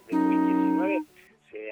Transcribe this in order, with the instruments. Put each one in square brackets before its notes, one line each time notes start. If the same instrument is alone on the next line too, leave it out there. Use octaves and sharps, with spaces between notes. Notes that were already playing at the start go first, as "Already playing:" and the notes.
[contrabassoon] F#2 [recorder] D#4